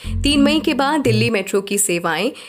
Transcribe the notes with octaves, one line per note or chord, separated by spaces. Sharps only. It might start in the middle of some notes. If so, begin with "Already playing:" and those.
F1
A3
G3
A#2